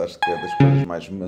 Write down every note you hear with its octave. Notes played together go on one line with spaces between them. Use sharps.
G#5
C#3